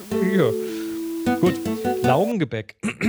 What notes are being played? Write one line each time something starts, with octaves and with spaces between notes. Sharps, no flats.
A3 G4
F#4
G4
F#4
E4
B3
C4
A3
B3 F#4
B3
D5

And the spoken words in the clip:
hier. Gut, Laugengebäck.